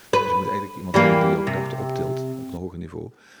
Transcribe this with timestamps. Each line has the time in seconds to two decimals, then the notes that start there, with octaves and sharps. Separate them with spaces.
0.13 B4
0.94 E3 G3 A#3
1.47 C3